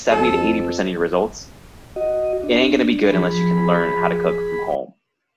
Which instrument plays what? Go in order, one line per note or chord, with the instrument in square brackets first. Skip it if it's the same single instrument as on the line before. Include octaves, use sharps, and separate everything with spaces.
[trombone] F2 [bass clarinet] A4
[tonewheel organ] F#4 D#5
D4
[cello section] F3 [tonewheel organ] G#4 B5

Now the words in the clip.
70 to 80% of your results. It ain't going to be good unless you can learn how to cook from home.